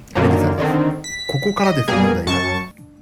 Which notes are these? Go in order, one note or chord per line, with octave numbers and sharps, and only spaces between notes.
F#2 D3 D#3 A#3
D3 D#3 C4
B6
D#5
B2 G3 A#3 G#4
F#2 A5 C#6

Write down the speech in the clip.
あれです、あれです。ここからです、問題が。